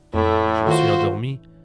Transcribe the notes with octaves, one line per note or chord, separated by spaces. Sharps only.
F2 A2 A3 E4
D#3 F4 F#4 C5